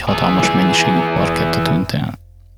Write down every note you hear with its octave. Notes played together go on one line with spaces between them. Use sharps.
E3 G#4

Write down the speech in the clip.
hatalmas mennyiségű parketta tűnt el.